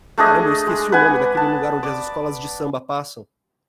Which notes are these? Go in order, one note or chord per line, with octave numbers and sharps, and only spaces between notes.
A3 D4 G#4 D#5
G#3
B4 F#5 G#5
A5
D5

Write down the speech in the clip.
Caramba, eu esqueci o nome daquele lugar onde as escolas de samba passam.